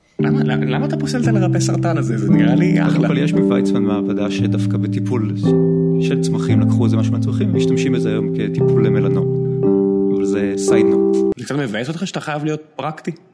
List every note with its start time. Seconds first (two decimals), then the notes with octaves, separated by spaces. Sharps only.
0.19 D3 A3 D4 G4
1.24 C3 G3 E4
2.29 E3 G3 D4
3.33 G3 D4 G4
4.38 A2 G3 D4
5.43 E3 C4 G4
6.48 A2 A3 C4
7.53 E3 C4 G4
8.58 C3 E3 G3 C4 G4
9.63 G3 D4 G4
10.68 G3 E4 G4